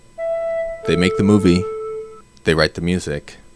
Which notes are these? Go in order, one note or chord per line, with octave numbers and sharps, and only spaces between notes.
E5
A4